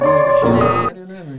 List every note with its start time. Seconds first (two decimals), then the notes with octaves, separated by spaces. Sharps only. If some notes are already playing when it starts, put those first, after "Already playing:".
0.01 C#5 D5 C6
0.42 A#1 E2 A#4 C#6
0.61 D#6